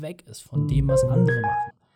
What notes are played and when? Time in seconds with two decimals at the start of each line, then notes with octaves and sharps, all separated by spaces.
0.55 D3
0.71 A1
0.89 C5
1.03 B2
1.16 A#4
1.29 G#6
1.44 G#5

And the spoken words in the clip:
weg ist von dem, was andere machen.